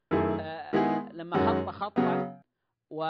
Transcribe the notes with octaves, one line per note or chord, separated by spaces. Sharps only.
F#2 D#3 A3 E4 G#4
D#3 G#3 B3 E4 G#4
F#2 D#3 G#3 C#4 F#4
C#3 F#3 B3